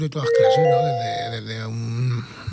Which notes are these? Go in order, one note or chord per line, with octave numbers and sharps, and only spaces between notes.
A#4
C5
G5
B4
F5